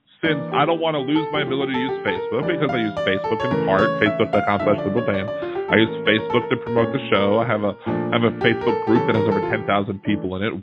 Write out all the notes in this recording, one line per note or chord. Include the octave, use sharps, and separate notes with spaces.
E3 A#3 D4 D5
G4
G4
A4
D3 F3 A3 C#4 G4
F4
G4
A4
G4
A4
A#4
E3 G3 D4 D5
F5
D5
A4
C#5
C#3 E3 A3 A#4
C#5
E5
F5
D3 F3 C#4 E5
D5
C#5
D5
D5
F4
G4
A2 E3 A#3 C#4 A4
A#4
C#5
A#4
A4
A#4
A#4
A#2 A3 C#4 C#5
A#4
A#2 F3 A3 D4
G4
A#4
A4
G4
C#3 E3 G3 C#4 A4
A#4
A4
F4
G4
E3 A3 D4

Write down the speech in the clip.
since I don't want to lose my ability to use Facebook because I use Facebook in part, facebook.com slash liberal Dan. I use Facebook to promote the show. I have a I have a Facebook group that has over 10,000 people in it.